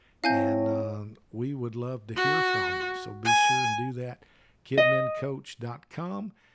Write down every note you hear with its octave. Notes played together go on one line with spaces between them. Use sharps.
C4 E4 C#5 F5 G#5 G6
F#4
G#5
D#5